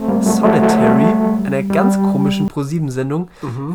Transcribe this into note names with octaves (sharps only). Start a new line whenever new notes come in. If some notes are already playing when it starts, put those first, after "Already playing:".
Already playing: A3 C4
G3 A#3
F#3 A3
F#3 A3
F#3 A3
A3
G3
G3